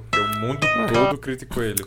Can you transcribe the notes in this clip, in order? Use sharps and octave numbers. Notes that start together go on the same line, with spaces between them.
E5
D#5
G3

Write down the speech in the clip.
Porque o mundo todo criticou ele.